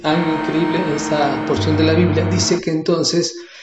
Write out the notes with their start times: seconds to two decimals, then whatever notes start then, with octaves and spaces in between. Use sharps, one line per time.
0.11 A2 D#3 D#4
1.57 G2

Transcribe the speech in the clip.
algo increíble en esta porción de la Biblia, dice que entonces